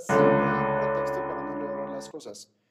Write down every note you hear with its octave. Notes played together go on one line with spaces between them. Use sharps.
C#2 D3 F#6